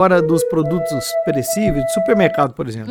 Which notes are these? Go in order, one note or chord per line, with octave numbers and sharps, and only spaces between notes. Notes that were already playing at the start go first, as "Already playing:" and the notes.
A#4
B4
E5
E5
E5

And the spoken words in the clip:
Fora dos produtos perecíveis, de supermercado, por exemplo.